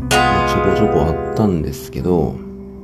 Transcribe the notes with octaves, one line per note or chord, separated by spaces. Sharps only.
G#3 B3 F4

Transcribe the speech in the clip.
まあ、ちょこちょこあったんですけど